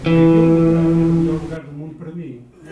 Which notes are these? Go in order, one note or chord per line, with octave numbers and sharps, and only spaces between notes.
E3